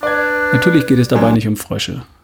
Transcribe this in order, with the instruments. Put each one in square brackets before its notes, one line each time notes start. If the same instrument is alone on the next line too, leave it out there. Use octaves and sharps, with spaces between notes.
[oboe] D4 [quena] B4 [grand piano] D5 G#6
[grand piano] A#2 F#3 D4 [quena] G#5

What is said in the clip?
Natürlich geht es dabei nicht um Frösche,